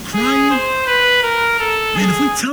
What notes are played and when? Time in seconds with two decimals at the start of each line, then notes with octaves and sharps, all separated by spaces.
0.14 G#4
0.51 C5
0.87 B4
1.23 A#4
1.59 A4
1.95 G#4